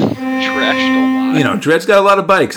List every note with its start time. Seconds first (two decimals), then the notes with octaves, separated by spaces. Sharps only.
0.19 C4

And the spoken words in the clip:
trashed a lot. You know, Dredd's got a lot of bikes.